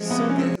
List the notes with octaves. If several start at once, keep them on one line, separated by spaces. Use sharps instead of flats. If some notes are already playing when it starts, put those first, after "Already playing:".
Already playing: C3 F3 G#3
B3
A#3
C#4
C4